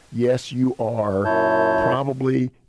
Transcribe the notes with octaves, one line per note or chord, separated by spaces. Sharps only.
F#2 A#2 E4 C#5 A5 G6